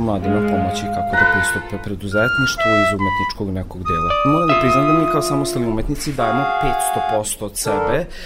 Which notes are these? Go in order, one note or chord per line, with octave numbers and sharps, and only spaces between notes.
G#2 G#3 F5
F4 A4 B4 A#5 F#6
F6
E5
B5
D#6
D5
F4 E5
F#4 G#4 F5
D3 D4 A4 A#4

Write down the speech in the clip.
mladima pomoći kako da pristupe preduzetništvu iz umetničkog nekog dela. Moram da priznam da mi kao samostalni umetnici dajemo 500% od sebe